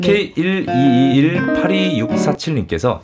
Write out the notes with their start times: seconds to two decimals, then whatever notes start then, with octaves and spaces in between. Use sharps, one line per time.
0.67 F3
1.13 C#3
1.35 C4 A#4 C5
1.48 D4 D#4 D#5
2.09 D2 F#3 G3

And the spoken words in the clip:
네. K122182647님께서